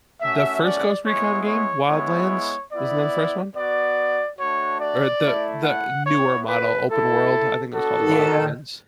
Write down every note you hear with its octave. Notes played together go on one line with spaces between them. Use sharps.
A3 C#4 F#4 E5
D5
G#3 B3 E4 C#5
C#5
G#3 B3 E4 C#5
B3 E4 D5
B3 F#4 D5
A3 D4 F#4 C#5
D5
A3 E4
F#5
B3 E4 C#5
B4
A3 E4 A4
B3 D4 F#4 A4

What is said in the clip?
the first Ghost Recon game, Wildlands, that the first one? Or the the newer model, open world. I think it was called Yeah. Wildlands.